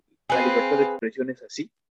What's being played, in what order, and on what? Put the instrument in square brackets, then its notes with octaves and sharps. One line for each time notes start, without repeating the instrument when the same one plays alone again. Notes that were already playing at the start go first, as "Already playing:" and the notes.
[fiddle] C4 F5 [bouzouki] G#4 B4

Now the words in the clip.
la libertad de expresión es así,